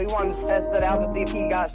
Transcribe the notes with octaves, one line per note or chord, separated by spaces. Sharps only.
G4
D#4
D#4
G#3
D#4
D#4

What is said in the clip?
he wanted to test it out to see if he got